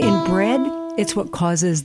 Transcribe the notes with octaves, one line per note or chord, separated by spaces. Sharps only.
E4